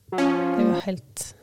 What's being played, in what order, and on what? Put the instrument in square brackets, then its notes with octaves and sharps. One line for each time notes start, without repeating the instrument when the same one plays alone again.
[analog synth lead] F#3
[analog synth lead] F3 [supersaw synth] C#4